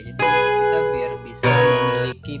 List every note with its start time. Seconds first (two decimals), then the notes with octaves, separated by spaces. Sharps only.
0.19 G#4 B4
1.43 B2 A#4 B4 C#5